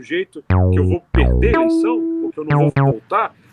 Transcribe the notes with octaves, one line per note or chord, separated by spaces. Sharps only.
F#2
B1
E4
D3
C#3